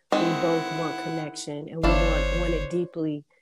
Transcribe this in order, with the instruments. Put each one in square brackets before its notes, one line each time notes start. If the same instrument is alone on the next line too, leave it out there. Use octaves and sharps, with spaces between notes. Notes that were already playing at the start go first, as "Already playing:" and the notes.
[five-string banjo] D#3 G#3 C4 [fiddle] E4 F#5
[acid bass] G1 [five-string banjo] D4 E4 F5 [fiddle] C5 C#5